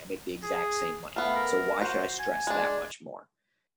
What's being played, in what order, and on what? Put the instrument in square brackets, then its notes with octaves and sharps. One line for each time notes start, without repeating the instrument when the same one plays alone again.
[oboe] G#4
[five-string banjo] A3 B3 [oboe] F5
[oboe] A#4
[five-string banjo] F#4 [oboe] C5
[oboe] G#5
[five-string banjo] G#3 D4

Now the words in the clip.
I make the exact same money. So why should I stress that much more?